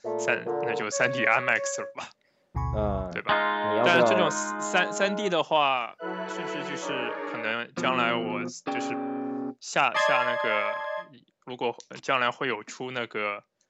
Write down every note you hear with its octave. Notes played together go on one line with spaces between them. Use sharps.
A#2 A3
A#2 D3
C#5
A1 D2 B2 G#5 B5 C#6
G#3 D#4 F4
F#3 E4 A4 B4 E5 F#6
D4 D#4 G#4 A#4 C#5 D5
B2 F3
B2 C#4 G#4 D5 G5
D5 D#5 A5 C6 G#6